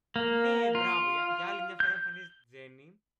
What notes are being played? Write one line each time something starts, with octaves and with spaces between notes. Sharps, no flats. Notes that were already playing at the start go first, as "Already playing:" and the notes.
A#3
F4
G6